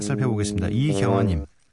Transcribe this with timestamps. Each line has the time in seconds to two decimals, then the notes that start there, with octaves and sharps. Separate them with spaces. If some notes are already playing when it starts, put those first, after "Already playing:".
Already playing: G#2
0.89 G2